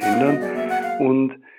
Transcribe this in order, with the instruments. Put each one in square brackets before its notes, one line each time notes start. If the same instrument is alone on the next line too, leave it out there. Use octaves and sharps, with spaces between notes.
[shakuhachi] F#5
[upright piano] B3 [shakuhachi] F5
[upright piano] F#3 [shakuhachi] D#5
[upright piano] G#3 [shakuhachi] D5
[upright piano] A#3 [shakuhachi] E5
[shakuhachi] F#5
F5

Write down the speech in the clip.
ändern. Und